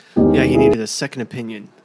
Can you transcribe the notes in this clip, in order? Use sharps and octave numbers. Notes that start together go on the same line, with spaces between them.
E2 D#3 G#3 C#4 D#4 G4
E4 G#4